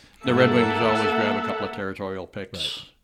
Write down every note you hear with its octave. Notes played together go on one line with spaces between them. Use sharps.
A#3 A4 E5 F#5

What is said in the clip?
the Red Wings always grab a couple of territorial picks, Right.